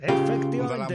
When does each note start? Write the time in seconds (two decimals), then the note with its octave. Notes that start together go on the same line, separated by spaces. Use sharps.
0.08 C#3 F4 G4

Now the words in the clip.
Efectivamente. Junto